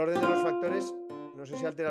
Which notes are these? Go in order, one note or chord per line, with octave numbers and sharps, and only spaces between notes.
G4
D3 F4
G3 C4
D3
C4